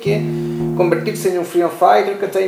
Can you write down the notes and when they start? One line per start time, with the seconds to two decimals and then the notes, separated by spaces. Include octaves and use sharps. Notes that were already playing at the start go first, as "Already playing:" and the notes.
0.06 D#3 A#3 F4
0.60 D#3 A#3 F4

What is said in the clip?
Que convertirse en un freedom fighter, ¿cachai?